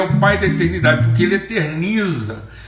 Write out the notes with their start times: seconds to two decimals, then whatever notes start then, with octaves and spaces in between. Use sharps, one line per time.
0.10 C#3 E3 G#3
0.29 E2
0.46 D#3 G#3 C#4
0.64 E2
0.82 B2 A#3 C#4
1.00 A#2
1.18 G#3 B3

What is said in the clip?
o Pai da eternidade, porque ele eterniza.